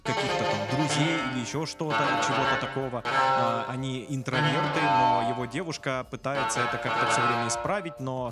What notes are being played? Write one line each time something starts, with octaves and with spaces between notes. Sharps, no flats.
A3
G3
F3
F3
G3
F3
F3
D3
C3
A2
G2
A2
A2
C3
A#2
C3
D3
E3
D3
F2
G2
A2
A#2
A2
A#2
A2
A#2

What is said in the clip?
каких-то там друзей или еще что-то, чего-то такого. А, они интроверты, но его девушка пытается это как-то все время исправить, но